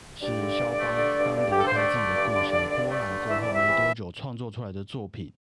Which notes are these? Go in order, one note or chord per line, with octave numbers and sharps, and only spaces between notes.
G2 D5
D3
G2
A3
D3
G2
G2
G4
D3 A4
C5
A3 D5
D3
G2
D3
D3
G2
A3
D3
E3 E5
D5
C3
E5
E3